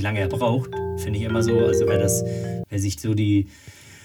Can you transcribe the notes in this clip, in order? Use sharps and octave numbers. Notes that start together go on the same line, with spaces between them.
A#2 F3 G4
F2 F3 G4
G2 G3 F4
F4
A#4
G4
A#4
A#2 F3 D5
F3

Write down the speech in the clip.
lange er braucht, finde ich immer so. Also wer das, wer sich so die,